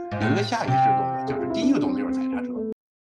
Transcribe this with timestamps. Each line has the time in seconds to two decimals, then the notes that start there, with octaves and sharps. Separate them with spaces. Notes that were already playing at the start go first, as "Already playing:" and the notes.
Already playing: F4
0.12 G#2
0.21 A2
0.67 C3
1.27 G#4
1.38 F4
1.50 E4
1.61 D4
1.84 C4
2.09 C4
2.33 B3
2.56 A3